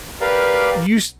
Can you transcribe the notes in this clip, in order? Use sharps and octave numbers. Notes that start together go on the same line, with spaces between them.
G4 A#4 B4 D5 F5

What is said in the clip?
you